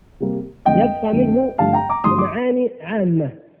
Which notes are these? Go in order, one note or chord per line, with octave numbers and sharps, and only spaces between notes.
C3 G3 A#3
F2 D3 A3 D#5 G5
F2 D3 A3
G2 D3 F3 A3 F5 A5
G5 A#5
A#5 D6
G2 D3 F3 A3 C6 D#6
D6